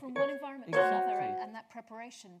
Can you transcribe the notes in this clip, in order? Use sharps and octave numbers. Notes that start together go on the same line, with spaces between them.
C#5
F#4 C5 C#5